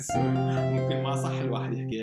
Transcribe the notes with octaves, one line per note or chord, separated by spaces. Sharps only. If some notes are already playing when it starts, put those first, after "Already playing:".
F5
C3 F3 C4 G5
F5
E5
C5